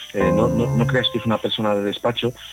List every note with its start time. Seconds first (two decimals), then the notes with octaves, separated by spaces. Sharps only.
0.20 E2 C5
0.42 C#3
0.64 C#2